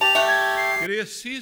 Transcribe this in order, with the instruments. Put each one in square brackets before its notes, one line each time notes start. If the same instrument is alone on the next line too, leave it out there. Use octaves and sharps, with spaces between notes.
[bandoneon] G4 [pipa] A5 [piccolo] F7
[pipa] A3 F#5
[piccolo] G#6
C7